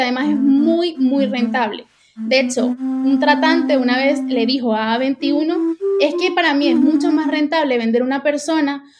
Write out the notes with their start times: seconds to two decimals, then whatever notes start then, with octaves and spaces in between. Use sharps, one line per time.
0.23 G#3
0.36 A3
0.56 A#3
0.96 C4
1.17 G#3
1.37 A3
2.17 A3
2.37 B3
2.58 B3
2.79 C4
5.21 E4
5.50 E4
5.81 G4
6.12 F4
6.62 E4
6.76 D4
6.82 D#4
6.95 C#4
7.02 D4
7.22 C#4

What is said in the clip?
además es muy, muy rentable. De hecho, un tratante una vez le dijo a A21, es que para mí es mucho más rentable vender una persona